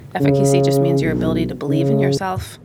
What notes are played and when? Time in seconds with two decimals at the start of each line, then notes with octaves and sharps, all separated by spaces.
0.20 C#3
1.01 B1
1.68 C#3